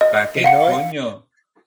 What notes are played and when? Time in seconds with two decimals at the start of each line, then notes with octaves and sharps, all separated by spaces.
0.01 D#5
0.44 F5 F#5 C#7